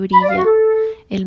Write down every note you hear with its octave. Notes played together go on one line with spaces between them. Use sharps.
B5
D5
F5
F#4
A4